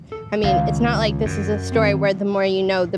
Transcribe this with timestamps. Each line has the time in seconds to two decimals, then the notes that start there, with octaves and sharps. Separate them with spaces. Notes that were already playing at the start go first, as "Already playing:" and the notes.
0.12 A4
0.43 C#2 D#3 F5
1.25 F#2
1.72 D#3 C4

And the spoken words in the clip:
i mean it's not like this is a story where the more you know the